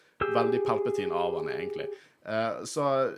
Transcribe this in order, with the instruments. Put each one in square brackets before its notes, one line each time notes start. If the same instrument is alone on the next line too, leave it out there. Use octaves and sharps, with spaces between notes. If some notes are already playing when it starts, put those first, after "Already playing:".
[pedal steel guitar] G4 G#4 E6 G6